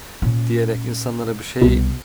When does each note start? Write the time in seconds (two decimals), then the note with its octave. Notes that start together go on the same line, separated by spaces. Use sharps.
0.22 A#2 C#4
1.62 C2 B2 G3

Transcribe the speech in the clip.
diyerek insanlara bir şey